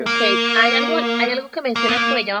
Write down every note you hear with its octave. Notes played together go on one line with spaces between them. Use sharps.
A#3
A#3
B3
A#3